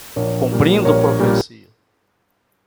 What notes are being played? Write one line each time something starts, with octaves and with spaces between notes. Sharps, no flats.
A#1 A#4 C#5
A#2 G3 A#3
A#1 A#4 C#5
A#2 G3 A#3